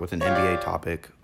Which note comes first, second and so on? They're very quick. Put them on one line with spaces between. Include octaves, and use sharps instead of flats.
C#5 F4 G4 D5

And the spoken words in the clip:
with an NBA topic,